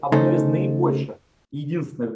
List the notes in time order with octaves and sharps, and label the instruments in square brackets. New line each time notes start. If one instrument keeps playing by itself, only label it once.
[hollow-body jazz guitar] C#3 A3 C#4 D#4 A4 C5